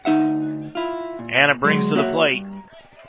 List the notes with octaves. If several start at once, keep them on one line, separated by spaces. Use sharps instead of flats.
D2 D#4 E5 F#5
E4 F4
A#2
D3 F#3 G#3
A#3 F#4 C#5 E5
G2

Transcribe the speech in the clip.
It brings to the plate